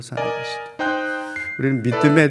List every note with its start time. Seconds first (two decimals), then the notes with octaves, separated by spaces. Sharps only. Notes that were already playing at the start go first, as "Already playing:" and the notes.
0.17 A#4 D5 D#5 G#5
0.79 D#4 C5 G5 F#6 G6
1.36 C7
1.92 E4 A4 B4 D5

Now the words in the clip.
사는 것이다. 우리는 믿음에